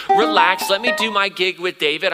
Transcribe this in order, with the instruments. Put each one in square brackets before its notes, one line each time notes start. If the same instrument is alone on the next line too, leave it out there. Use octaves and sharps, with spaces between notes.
[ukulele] G4
D#4
A#5
A5
D#5
B5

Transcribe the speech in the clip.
Relax. Let me do my gig with David.